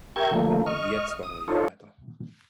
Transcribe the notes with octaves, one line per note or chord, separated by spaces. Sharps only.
G4 A#4 E5 G5 C#6 G#6
D3 F3 A3 A#3
D#5 C#6 F6
D#6
D4 D#4 F4 A4 C5 C#5